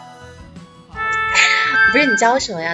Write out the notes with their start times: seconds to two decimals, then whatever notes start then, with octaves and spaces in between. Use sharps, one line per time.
0.97 A4
1.73 G6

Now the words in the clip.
不是你教什么呀？